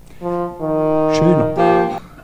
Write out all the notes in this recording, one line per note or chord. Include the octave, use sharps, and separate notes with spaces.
F3
D#3
F3 A#3 G4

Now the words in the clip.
schöner.